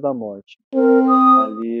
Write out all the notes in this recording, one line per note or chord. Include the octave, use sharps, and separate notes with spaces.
C4 A#4
D#6